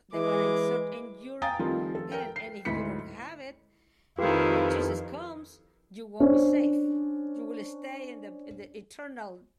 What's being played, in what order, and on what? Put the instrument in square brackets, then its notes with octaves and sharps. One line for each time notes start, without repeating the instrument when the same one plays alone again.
[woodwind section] E3 [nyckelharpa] G#3 D6
[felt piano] F5 G5 G#5 A#5 D#6 A6
D#3 F3 G3 A3 C4 F4
A4
A#4 G5
C7
D2 G#2 E4 B6 C#7
[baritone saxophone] F2 [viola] D#3 E4 [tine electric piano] F4 G4 B4 [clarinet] F5
[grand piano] C#4 D4 C5